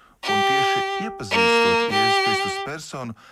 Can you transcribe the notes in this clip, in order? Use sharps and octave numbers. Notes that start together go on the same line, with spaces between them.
G4
A#3
G4